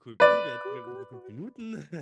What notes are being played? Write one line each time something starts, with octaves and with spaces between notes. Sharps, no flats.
B4 D5